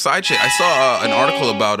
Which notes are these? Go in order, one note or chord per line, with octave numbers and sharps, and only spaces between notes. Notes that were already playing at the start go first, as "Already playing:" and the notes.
G#5 A5 B5 E6 A#6
C#4 G4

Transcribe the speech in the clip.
side shit, I saw uh, an article about